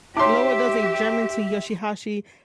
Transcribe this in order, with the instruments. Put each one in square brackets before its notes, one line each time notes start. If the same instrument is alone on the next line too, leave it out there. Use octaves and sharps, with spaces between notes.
[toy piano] D#4 F#4 C#5 [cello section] G4 [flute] E5 [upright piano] C6 D6